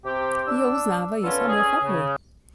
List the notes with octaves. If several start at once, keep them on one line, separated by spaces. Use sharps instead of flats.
C3 G4
D4 E6
D3 B3 C#4 F4 A4
C#4 G#4
C#3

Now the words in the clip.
E eu usava isso a meu favor.